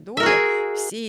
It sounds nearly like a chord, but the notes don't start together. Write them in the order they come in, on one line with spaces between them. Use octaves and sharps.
E5 A#4 F#4 G#4